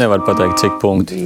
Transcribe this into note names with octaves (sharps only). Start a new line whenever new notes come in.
C4 D#4 D6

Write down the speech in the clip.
nevaru pateikt, cik punkti.